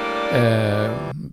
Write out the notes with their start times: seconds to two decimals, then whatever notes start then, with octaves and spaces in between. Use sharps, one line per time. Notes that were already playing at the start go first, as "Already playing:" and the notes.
Already playing: A2 G3 A#3 D4
0.15 D5
0.44 F2 E3 G3 D5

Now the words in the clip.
Eh,